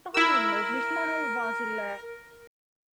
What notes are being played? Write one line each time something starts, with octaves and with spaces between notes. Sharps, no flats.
E4 A#4 E6